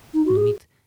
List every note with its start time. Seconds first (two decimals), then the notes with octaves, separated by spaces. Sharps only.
0.14 D#4
0.26 F#4
0.37 G#4